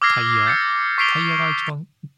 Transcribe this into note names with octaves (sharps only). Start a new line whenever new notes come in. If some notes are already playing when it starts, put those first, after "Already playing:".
D6 E6 F6 G#6 A#6 C7
G6 A6 C7 C#7
C#6 B6 C7 D7 F7 G7